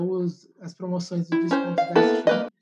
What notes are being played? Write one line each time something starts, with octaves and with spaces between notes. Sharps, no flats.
E4
C#4 C5
F5
A#3 B3 E4 A4 B4
A#3 B4 D#5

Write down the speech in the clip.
os, as promoções dos descontos da Steam.